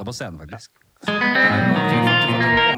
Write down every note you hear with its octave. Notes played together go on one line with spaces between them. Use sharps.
G#3
B3
C4
G#2
B1
D#3
A#2
F4
A#2
A#3
A#4